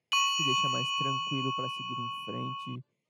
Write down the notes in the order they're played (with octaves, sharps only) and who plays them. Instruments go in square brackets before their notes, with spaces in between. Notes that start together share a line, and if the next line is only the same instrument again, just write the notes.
[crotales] C#6 D#7 F#7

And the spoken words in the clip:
te deixa mais tranquilo para seguir em frente.